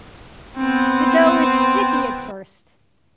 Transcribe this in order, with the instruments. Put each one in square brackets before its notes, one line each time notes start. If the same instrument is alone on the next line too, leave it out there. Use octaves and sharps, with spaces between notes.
[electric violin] B3 C4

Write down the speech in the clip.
The dough is sticky at first,